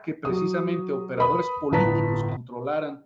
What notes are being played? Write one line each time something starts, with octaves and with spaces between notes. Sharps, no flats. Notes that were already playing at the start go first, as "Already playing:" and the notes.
F#3 D#6
A#4 B4 B5 D#6
G1 A2 B4 A5 A#5 B6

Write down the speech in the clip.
que precisamente operadores políticos controlaran